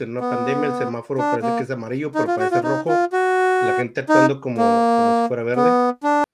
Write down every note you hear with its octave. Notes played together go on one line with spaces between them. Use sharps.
B3
D4
A#3
D#4
F4
F#4
F4
D#4
F4
F#4
D#4
A#3
B3
D4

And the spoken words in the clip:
en una pandemia, el semáforo parece que es amarillo, pero parece rojo. La gente actuando como, como si fuera verde.